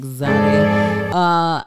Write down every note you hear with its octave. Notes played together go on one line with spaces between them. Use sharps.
F2 G#2 G#4 A4 D5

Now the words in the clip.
Zaddy. Uh,